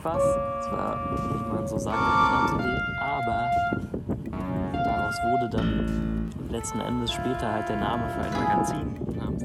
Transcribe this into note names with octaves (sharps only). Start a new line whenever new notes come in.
A#3 C#5
C4 A#4 A5 C#6 D6
F5
F#2
F5
A1
A4
E4 F4
G#4 B4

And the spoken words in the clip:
was. Es war, wie man so sagt, eine Schnapsidee, aber daraus wurde dann letzten Endes später halt der Name für ein Magazin namens